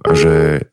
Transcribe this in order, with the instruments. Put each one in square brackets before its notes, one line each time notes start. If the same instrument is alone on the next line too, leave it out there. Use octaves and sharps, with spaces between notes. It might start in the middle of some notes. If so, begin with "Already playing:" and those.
[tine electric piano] G#4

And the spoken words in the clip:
a že